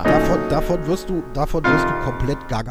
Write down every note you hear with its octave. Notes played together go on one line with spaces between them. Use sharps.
A#2 F#3 A3 C#4 D#4 D#5
F2 C3 D#3 F4 F5